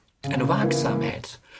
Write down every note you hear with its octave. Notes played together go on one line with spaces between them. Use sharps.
C#3
E3 A#3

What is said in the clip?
En waakzaamheid